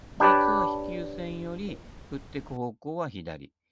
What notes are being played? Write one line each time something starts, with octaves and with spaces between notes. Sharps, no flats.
D4 G4 B4 C#5 D5